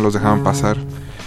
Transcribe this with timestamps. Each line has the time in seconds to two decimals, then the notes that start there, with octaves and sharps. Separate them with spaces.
0.16 C#3